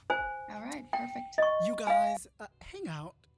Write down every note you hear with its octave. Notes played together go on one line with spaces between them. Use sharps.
C5 G#5
G5
D#5 C#6
F5 G#5